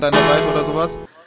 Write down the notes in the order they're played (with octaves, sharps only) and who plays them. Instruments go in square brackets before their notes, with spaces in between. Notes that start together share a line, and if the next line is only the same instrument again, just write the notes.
[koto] E3 A3 F4 F#4 G#4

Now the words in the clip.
deiner Seite oder sowas.